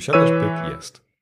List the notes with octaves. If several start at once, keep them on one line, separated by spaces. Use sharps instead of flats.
E3 B4 C#5 E6 D#7